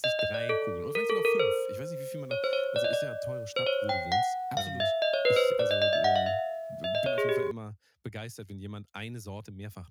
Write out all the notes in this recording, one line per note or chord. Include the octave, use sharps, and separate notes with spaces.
D#5
D#5
D5
A4
A#4
A4
A#4
C5
C#5
C5
C#5
D5
D#5
D5
C5
C#5
G5
F#5
F5
E5
D#5
C#5
B4
C5
D5
D#5
D#5
E5
F#5
F5
E5
E5
D#5
C#5
G#4
G4